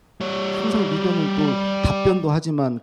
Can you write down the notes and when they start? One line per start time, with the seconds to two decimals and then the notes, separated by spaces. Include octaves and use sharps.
0.21 G3 C#5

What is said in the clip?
항상 리더는 또 답변도 하지만